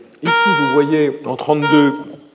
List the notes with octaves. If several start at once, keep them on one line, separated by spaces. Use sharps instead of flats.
A#4
A#4